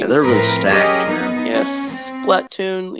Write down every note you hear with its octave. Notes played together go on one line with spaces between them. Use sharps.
A2 F3 C4 A#4 B4
F#3 C#4 G4 G#4 A#4 D#5
B3 D#4
C#4
C4